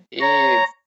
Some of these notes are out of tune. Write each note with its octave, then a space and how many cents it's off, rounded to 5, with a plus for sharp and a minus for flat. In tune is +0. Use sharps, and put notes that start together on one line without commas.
C#5 +5 A#5 -5